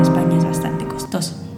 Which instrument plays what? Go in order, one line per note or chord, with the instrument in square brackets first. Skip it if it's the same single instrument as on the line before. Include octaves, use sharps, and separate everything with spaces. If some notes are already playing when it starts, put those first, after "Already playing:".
Already playing: [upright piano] C3 D#3 G3 C4 D#4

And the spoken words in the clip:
España es bastante costoso.